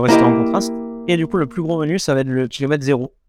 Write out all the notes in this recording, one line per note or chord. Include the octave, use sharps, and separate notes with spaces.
A#3 E4 G4 D#5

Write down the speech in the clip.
restaurant contraste. Et du coup, le plus gros menu, ça va être le kilomètre zéro.